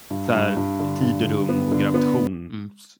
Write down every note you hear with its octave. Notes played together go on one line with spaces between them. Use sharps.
G2
G2
G2
D3
G2
D3
B3
D3
B3